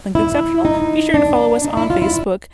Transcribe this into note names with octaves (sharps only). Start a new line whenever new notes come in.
E4
D#4
D4
D#4
E4
F4
E4